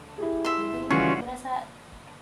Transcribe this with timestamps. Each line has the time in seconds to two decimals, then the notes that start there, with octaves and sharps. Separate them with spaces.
0.18 E4 G4 G#4
0.45 E5 C6
0.91 C#3 E3 G3 C#4 F4 F#4 C#6